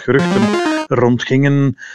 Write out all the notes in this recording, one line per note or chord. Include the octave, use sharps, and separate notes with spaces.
F3
G3
G#3
F4
D#4